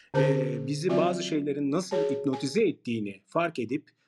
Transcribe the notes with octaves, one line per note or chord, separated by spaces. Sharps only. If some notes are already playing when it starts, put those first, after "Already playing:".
D3 C#4 D4 G#4 C5 A5
F#3 C4 F4 F#4 D5 E5
F#4 G#4 C#5 A5
G#5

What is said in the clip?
e, bizi bazı şeylerin nasıl hipnotize ettiğini fark edip